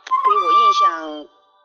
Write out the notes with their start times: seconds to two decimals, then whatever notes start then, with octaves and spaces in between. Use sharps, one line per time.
0.10 C6
0.16 C#6
0.22 C6
0.28 D#6
0.34 D6